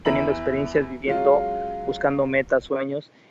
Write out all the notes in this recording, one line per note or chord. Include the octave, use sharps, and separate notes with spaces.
E2 E3 E5 A#5 B5 F#7
F#3 G#3 C#4 F4